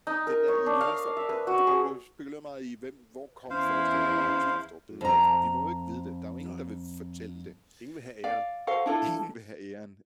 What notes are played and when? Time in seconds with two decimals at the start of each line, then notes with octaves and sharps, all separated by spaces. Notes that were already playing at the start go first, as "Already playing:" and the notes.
0.07 D#4
0.27 A#4
0.48 C#5
0.66 D4
0.81 F5
1.17 E5
1.29 B4
1.47 F#4
1.67 G#4
3.50 E2 C#4 E4 C5 F5
5.01 F2 A#5
8.24 D5 F5
8.67 F#4 A4 C5 F5
8.86 D4 E4 F4 A4